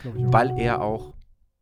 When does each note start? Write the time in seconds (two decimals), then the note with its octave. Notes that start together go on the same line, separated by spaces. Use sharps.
0.15 B2 F#4
0.58 C#3 D4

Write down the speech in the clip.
weil er auch